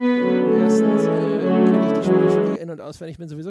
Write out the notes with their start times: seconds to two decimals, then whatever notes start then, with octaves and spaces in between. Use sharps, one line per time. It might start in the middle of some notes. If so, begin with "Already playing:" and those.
Already playing: B3 B4
0.19 D3 F#3 C#4
0.49 A3 A4
0.81 E3 G#3 C#4
1.42 D3 F#3 A3 C#4 F#4
1.74 E4
2.04 E3 F#3 G#3 C#4 F#4